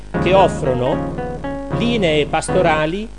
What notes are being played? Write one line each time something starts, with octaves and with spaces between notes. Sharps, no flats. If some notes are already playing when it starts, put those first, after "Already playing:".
D#2 C#3 F3 G#3
A#3
G#3
A#3
D#4
D#2 C#3 F3 C#4
B3
C#4
D#2 C#3 F3
D#2 C#3 F3 B3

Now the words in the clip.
che offrono linee pastorali